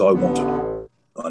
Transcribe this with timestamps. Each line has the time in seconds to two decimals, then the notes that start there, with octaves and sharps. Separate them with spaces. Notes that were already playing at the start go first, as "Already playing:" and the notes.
0.13 A1 D3 B3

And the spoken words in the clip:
I wanted. I